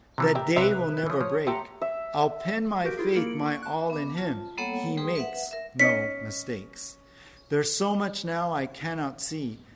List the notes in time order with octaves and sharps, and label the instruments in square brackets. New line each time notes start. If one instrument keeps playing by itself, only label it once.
[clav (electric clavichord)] C3 E3 F3 [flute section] A#5
[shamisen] G4 E5
[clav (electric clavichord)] B1 C3 F5 [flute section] E4 B4 [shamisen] E5
[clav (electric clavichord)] E3 F3 [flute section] C#5 D#6
[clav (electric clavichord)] F3
[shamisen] A3 G4 [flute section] F#5 A#5 C6
[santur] E5
[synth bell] F#4 G4 A#4 G6 D7
E4 F4 G#4
A#3 E4 A#4 C#7 F#7
D7
C#6
A5 F#6
[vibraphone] B3 D6
F4 A5
G3 A#3 B3 A4 C#5 F#5
G3 G#4 B4 G5 C6 D#6
B4 E5 F#5
A#4 E5
[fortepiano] C#4 D#5 [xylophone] B6 C#7